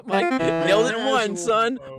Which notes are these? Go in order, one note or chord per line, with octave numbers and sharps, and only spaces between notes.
G3
F4
C4
E3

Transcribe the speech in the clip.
I'm like, nailed it casual one, son, hobo.